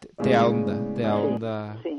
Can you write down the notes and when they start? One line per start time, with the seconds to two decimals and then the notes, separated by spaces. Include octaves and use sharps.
0.18 A2 C#3 G#3 B3 D4 G#4 D5
1.03 G#3 B3 D4 G#4 D5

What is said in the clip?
te, ahonda, te ahonda